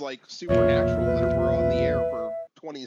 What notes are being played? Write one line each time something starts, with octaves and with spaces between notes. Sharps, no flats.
B1 E2 A#2 F4 C#5 E5
B4